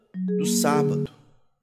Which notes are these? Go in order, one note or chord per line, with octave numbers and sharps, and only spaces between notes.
F#3
G#4
A#3
D3 G#4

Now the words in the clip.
do sábado.